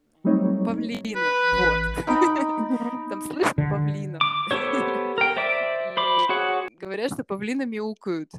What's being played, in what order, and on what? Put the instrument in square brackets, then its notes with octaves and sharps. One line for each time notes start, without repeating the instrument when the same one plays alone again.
[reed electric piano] F#3 G3 A3 C4 D#4 C#5
[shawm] B4
[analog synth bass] A1
[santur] D#4 G5 B5
[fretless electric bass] D3
[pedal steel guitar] D6
B3 G4 A4 C5 C#5
A#4 G5
C5 D5 E5 D6
C5 B5 D6
F#4 G#4 C#5 F#5